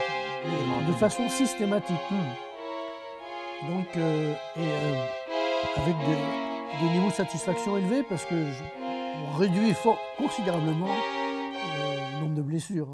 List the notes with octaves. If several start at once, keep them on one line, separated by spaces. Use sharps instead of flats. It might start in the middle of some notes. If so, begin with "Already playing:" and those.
Already playing: G4 C5 F5 G#5
C4 F4 G#4
C4 F4 C5 G5
F4 G#4 C#5 G5
E4 A#4 C#5
F4 G#4 C#5 F5 G#5
G#4 C5 E5 G5
G4 C5 E5
E4 G#4 C5 F5
A#3 C#4 E4
E4 A#4 F5 G#5
A#3 F4 A#4 F5
G4 C#5 F5 G#5
C4 F4 A#4 F5 G#5
G#4 C5 E5 G#5
E4 G#4 C5 G5
C#4 G4 A#4
G4 C#5 G5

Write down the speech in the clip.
fait. mais je me de façon systématique. Hmm. Donc, et avec des, des niveaux de satisfaction élevés parce que je- on réduit fort, considérablement le nombre de blessures